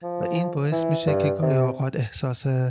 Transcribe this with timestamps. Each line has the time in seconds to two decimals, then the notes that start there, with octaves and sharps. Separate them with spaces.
0.03 F3
0.72 E3
1.07 G2
1.42 C3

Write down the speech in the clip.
و این باعث میشه که گاهی اوقات احساس